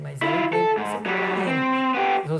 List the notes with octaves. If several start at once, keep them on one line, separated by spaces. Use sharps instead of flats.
E4 F4
A4
G#2
F#3 G3
C4
B3 G4